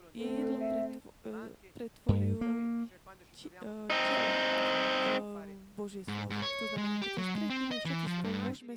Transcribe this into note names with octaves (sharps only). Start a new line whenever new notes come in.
A3 C4 A4
E5
G2
A#3
C4 D#4
G#2
G#2
C#5
G#3
G4
F#3
G#3
C4
D#5
E3
F3
G2